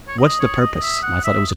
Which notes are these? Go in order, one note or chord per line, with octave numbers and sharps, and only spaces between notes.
C#5
D#5 D#6
C#5
D#5
E5
F#5
E5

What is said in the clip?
what's the purpose? And I thought it was a